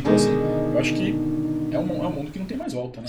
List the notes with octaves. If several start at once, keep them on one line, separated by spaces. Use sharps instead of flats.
B2 D3 D#3 G#3 D#4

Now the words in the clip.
Então, assim, eu acho que é um, é um mundo que não tem mais volta, né?